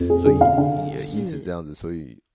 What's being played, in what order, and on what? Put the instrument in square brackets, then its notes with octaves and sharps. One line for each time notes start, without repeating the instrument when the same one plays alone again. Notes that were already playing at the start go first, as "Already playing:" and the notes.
Already playing: [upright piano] F2
G#4
D3 G#4
F5
D3 F5